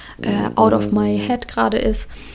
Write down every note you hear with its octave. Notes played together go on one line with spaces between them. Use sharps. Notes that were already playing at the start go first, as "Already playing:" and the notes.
A#1
G#2
G#2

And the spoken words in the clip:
äh, out of my head gerade ist.